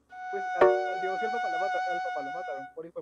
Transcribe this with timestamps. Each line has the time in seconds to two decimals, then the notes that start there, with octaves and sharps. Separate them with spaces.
0.16 F#5
0.61 F#4 A#4 D5